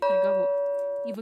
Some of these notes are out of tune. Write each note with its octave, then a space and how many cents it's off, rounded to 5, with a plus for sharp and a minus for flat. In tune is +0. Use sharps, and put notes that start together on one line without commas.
C#5 +40 B5 -40